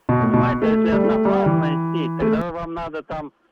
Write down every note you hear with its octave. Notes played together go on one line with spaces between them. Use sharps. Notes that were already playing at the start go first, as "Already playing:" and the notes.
B2
A2
B2
A3
G3
A3
G3
E3
A3